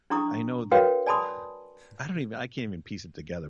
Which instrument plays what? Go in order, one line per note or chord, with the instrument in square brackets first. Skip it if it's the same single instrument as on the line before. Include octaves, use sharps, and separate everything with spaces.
[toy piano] D4 E4 A#5 C#6 D#6
F#4 A#4 B4 C#5 F5 G5
D5 G#5 A5 B5 C6 D#6